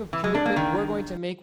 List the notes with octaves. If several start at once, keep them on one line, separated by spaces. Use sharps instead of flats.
E3
G#3
D4
A#3
D#3